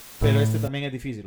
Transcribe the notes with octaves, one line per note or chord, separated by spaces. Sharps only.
A2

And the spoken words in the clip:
pero este también es difícil.